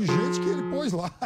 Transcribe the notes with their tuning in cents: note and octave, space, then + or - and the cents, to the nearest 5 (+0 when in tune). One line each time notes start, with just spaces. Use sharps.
F3 +35 G#4 +35 C6 +0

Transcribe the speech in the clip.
De gente que ele pôs lá.